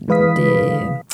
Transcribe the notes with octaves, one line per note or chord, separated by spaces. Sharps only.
E3 G#3 B4 F5 D#6 B6